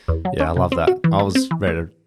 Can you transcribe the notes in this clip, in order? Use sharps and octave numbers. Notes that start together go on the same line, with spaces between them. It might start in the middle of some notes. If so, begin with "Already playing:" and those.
E2
F#3
C#4
C3
C4
F#4
E3
A3
C4
E3
A3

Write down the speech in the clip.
Yeah, I love that. I was ready to